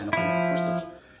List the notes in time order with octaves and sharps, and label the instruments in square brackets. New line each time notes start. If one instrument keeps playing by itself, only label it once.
[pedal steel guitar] F3 E4